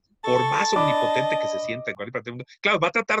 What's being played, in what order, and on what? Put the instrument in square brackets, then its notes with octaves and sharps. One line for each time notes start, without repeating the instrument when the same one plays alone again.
[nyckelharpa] A4 C#6 [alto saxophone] A5
[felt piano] D4 B5 D6 [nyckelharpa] D#5